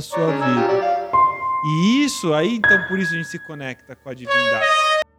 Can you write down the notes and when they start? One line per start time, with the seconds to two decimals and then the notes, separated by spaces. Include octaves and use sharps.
0.13 C#5 D5 A#5
0.27 G#3 C#4 D4
0.41 G#5 A#5 E6
0.56 F4 G4 G5
0.68 F#3 G4 D5
0.82 F5
1.13 C6
2.64 G#6
4.27 C#5
4.61 D#5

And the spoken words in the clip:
sua vida. E isso aí, então, por isso a gente se conecta com a divindade.